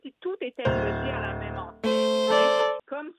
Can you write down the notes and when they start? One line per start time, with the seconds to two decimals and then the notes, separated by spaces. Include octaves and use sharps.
0.65 D1 C5
1.84 A3 C5
2.28 A4 D5